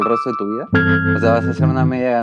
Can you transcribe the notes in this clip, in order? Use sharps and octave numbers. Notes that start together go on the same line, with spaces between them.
D6 E6
G2 E3 C4 A4 F6 G#6
G2 D#3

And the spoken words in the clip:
el resto de tu vida? O sea, vas a hacer una media